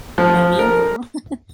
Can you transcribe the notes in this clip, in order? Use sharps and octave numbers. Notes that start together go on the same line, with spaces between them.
F3
A#4